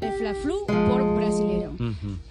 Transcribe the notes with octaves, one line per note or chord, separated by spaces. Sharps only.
G4
F3 G#3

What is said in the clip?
El Fla-Flu por Brasileirão. Ujú.